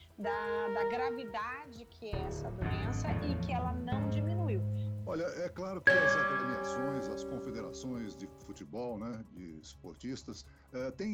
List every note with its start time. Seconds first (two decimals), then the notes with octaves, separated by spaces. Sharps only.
0.24 A#4
2.12 D1
2.61 G#1 F2 G#2 D3
3.07 E2 A2 F3 A3
3.92 G#2
5.87 G3 C#4 G#6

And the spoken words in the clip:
da, da gravidade que é essa doença e que ela não diminuiu. Olha, é claro que as agremiações, as confederações de futebol, né, de esportistas, eh, têm